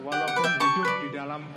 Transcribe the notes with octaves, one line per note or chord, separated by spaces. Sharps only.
G4 F#5
F#5
B4 D5
E5 G5
G4 A5 C#6
B4 D5